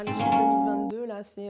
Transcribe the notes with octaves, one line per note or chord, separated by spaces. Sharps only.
G#2 C4
A#3 C#4
F#3
A#3 C#4